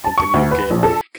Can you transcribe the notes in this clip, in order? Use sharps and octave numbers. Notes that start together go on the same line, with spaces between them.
A5
C#6
D2
B4
A#1
A4